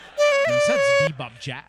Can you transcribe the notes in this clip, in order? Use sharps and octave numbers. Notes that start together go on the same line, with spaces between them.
D5
C#5
E5
D5
C#5